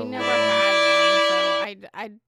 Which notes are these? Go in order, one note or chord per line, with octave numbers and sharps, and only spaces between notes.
E4 D5